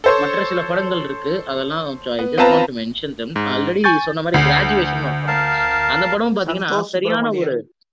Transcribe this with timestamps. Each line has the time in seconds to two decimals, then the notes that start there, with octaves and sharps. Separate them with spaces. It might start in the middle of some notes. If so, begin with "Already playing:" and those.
0.04 A4 C5 C#5
2.19 B3
2.38 B3 C4 F4 B4 A5 A#5
3.36 G#2
3.84 G#5 C#6 G6 A6
4.34 D2 C7
5.27 A#4 F5 A5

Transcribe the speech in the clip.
மற்ற சில படங்கள் இருக்கு. அதெல்லாம் I just want to mention them already சொன்ன மாதிரி கிராஜுவேஷன் ஒரு படம். அந்த படமும் பார்த்தீங்கன்னா சரியான ஒரு.